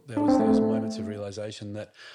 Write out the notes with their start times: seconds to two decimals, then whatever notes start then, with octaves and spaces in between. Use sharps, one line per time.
0.17 D4
0.28 C4
0.39 A3